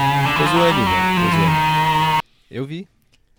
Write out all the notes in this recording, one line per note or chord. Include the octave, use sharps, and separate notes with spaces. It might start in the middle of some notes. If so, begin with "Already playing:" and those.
Already playing: C#3
D3
E3
F3
F#3
G3
F#3
F3
E3
D#3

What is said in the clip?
Tô zoando, velho. Tô zoando. Eu vi.